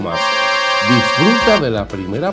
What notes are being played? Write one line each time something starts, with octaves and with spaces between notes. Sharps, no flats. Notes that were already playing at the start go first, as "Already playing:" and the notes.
C5 C#5 G5 A#5 C6 D6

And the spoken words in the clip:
más. Disfruta de la primera